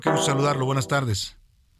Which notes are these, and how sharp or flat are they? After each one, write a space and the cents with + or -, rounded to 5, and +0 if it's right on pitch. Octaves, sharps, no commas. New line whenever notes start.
E3 -35 G3 -35 B3 +0